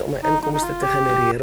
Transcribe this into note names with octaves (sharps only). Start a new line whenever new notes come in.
D#4
D#4
D#4
F4
G4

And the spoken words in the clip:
om 'n inkomste te genereer